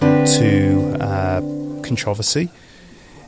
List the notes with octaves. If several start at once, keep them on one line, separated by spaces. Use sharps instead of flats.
D3 C4 D4 G4 B4